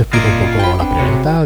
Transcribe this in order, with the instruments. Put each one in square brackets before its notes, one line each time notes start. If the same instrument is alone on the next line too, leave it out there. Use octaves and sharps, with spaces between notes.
[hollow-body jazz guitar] A#2 A#3 A#4 [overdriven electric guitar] F4 D#5 [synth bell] G#6 C7 D7
[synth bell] G5 B5
[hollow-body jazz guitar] B3 C4 D4
[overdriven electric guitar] C3 [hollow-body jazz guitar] F#4 G#4 C#5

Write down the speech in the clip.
explico un poco la preventa,